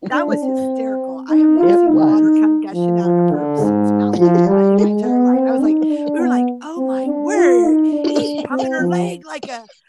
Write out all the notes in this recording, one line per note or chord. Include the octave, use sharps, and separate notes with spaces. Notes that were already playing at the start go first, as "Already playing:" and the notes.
D4
C4
D#4
F4
D#4
F3
F3
D3
G#2
F3
G3
G#3
B3
C4
D#4
D4
B3
C4
D4
F4
D#4
D4
C4
F3